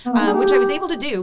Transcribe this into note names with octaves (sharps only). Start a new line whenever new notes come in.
B3
A#3
D#4
G#4
G4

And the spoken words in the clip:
um, which I was able to do.